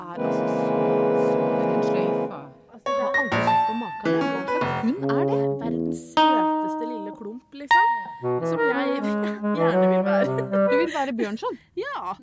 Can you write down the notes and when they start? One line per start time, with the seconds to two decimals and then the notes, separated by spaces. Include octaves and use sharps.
0.16 C#3 E3 G#3 A#3 C4 B4
2.86 C#5
3.14 A#6
3.32 A#1
3.47 A5
4.05 E3
4.21 C#4
4.48 B4
4.61 F1
5.00 C#3
5.62 E2
6.17 D#4
7.71 A#5
8.22 B2
8.40 E3
8.57 A#4
8.74 C#4
9.00 G#3
9.42 G#3
9.56 E3
9.72 F#3
10.03 G3
10.25 C3
10.50 G3
10.68 B4